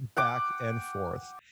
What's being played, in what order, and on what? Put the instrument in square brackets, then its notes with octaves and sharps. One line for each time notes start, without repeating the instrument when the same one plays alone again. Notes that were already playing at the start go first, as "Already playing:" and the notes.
[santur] F#5 G5 D6